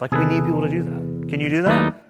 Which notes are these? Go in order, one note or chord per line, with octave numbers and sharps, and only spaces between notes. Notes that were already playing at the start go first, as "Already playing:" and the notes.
E2 C3 G#4 A4 B4
D#2 F#3 A3 D#4 E4 B4 D5